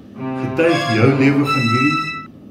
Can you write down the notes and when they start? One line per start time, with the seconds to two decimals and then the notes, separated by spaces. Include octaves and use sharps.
0.18 C3
0.66 C5 D5 F5 C#6 G#6
0.99 A2 C3
1.48 E6 B6